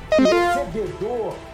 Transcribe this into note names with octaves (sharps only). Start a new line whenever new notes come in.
D#5
C4
D#5
F4